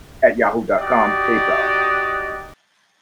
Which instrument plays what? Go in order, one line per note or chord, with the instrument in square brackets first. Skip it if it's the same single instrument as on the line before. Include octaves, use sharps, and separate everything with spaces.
[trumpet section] D#4 F#4 G4 D5 D#5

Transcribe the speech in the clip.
at yahoo.com paypal.